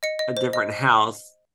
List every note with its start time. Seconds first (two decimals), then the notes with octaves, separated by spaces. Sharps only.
0.03 D#5 C#7
0.19 D#5
0.37 C5
0.53 D#5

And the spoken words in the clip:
a different house